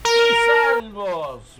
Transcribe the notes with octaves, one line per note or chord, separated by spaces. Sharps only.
A#4